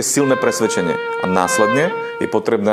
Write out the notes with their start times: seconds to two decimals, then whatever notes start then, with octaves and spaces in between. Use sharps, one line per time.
0.21 C5
0.62 A#4
1.44 C5
1.86 A#4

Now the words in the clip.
silné presvedčenie. A následne je potrebné,